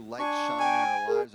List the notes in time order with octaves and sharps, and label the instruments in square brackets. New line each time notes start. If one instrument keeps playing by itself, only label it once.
[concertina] D4 C#6 [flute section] G#5
[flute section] G5 [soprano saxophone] G#5
[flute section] G#4 A#4